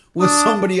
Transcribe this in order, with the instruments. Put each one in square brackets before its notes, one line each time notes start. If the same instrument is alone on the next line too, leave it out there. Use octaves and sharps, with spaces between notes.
[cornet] D4 [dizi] D#6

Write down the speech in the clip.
with somebody